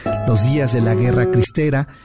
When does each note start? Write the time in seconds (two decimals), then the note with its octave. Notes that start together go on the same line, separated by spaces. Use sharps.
0.06 G#2 E5
0.30 G#2
0.55 G#2
0.80 F#3
1.04 F#3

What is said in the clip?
Los días de la Guerra Cristera